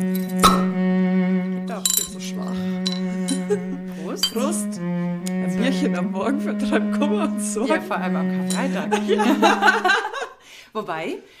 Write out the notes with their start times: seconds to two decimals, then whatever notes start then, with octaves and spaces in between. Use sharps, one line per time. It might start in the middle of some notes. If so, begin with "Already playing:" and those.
Already playing: F#3
0.30 F#3
0.75 F#3
2.09 F#3
4.33 G#3
4.78 F3
5.24 F#3
6.13 G#3
7.93 F#3
8.82 G#3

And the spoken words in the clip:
Geht doch. Ich bin so schwach. Prost. Prost. Ein Bierchen am Morgen vertreibt Kummer und Sorgen. Ja, vor allem am Karfreitag. Wobei,